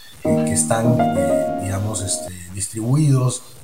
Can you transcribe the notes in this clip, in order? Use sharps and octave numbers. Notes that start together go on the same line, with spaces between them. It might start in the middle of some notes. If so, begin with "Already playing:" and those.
D#3 A#3 D#5
D#3 A#3 D#5
F5
C#5
D#5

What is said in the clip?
que, que están, eh, digamos, este, distribuidos